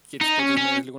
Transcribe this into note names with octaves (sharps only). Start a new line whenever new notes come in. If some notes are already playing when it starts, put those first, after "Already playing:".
D#4
C#4
C#4